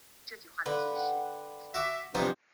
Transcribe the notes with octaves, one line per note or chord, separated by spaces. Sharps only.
D3 B4 F5
F#5 G5
F#4 E5 D6
G2 C3 E3 F3 B3 D#4 C5